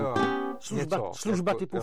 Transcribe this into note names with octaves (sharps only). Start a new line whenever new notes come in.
B3 C#4 G4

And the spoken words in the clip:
Jo, jo. Služba, Něco, služba jako, typu jo.